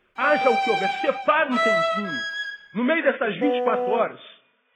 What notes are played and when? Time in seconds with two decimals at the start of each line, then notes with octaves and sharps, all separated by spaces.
0.19 G5
1.53 E5
2.06 G#6
3.41 B3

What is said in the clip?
Haja o que houver. Separe um tempinho. no meio dessas 24 horas,